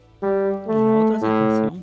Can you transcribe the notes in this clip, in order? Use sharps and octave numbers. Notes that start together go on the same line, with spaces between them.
G3
A3
A2